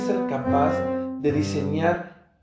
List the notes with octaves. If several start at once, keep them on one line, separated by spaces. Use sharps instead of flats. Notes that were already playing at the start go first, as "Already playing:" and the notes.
Already playing: B3
F#2 C4
G2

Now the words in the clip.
ser capaz de diseñar